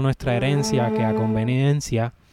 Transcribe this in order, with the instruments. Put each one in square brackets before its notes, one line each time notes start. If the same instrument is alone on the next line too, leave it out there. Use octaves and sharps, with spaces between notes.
[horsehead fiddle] G3
A3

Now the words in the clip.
nuestra herencia que a conveniencia